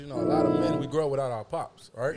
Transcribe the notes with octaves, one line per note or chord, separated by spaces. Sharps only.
F2 A#2 D3 D#4 E4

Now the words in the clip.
you know a lot of men we grow up without our pops, right?